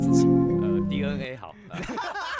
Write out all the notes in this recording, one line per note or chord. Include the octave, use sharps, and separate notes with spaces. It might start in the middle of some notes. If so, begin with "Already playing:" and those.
Already playing: C3 F3 A#3 C#4
F4
G2 E3 G3